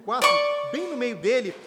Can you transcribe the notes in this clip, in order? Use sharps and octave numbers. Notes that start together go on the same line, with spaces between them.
D5 C#6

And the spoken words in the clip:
4, bem no meio dele,